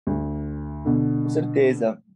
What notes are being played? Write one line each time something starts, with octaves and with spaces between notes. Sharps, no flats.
D2
B2 D3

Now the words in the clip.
Com certeza.